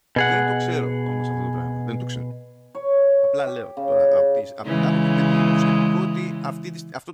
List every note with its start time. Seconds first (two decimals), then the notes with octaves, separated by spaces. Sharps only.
0.16 B2 G#4 F#5
2.75 C#5
3.47 G4
3.77 C#3
4.65 C#3 E3 G#3